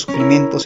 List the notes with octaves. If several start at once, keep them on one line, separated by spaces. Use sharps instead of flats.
C#4
A#4
E4